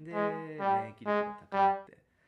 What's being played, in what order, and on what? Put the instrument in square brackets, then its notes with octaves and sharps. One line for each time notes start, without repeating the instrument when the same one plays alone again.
[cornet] G#3
G3
G#3
G3